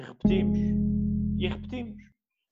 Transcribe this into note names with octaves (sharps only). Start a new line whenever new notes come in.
F1 G#3